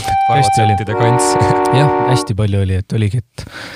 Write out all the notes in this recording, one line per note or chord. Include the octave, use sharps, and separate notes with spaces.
G5
D4 F#4 A#4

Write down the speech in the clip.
farmatseutide kants jah, hästi palju oli, et oligi, et